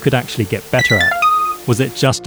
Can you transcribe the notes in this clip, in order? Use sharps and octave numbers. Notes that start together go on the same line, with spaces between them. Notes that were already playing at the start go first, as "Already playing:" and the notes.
B6
B6
A6
F5
D#6